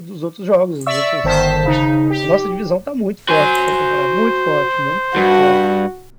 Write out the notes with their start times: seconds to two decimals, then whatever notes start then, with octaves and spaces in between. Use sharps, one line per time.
0.86 D5 E5 C#6 E6
1.24 G1 D#3 C5 A5 B6
1.64 C#3 D#4
2.10 G4
3.29 F#4 C5 G#5
5.16 G2 F#4